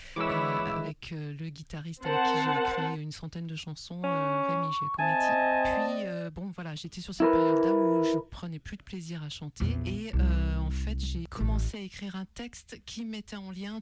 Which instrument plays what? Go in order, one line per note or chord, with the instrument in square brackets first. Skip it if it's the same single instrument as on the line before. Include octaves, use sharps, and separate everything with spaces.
[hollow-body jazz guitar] E3 G#3 [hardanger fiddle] E4 B4 [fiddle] C#5 B5 [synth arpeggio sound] D6 E6
[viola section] C4 A#4 C5 F#5 A5
[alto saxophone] C#4 [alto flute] C#6
[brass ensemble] C4 D#5 [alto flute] E5 [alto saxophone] G#5 [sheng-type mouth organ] A5
[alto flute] D5
[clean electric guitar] E4 A#4 B4
[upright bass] A#1 E2
C2
A1